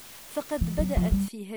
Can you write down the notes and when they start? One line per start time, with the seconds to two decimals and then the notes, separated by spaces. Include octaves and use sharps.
0.61 E3
0.79 F#3
0.97 F3
1.12 G3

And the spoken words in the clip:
فقد بدأت في